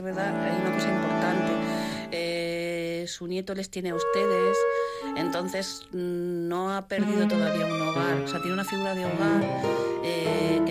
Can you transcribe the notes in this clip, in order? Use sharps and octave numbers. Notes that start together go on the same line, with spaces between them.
E3 G3 A3 C#4 D4
A#4 C#5
C#4 A4
G#3
C5
D#5
D6
C#3
E6
A5
D#3 E3 D#4
E3 G3 C5
C3 D5 G5
F4 G4 A#4 D#5
E2 E3 F3 G3 A4 E5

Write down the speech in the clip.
verdad, hay una cosa importante. Eh, su nieto les tiene a ustedes, entonces mm, no ha perdido todavía un hogar. O sea, tiene una figura de hogar eh, que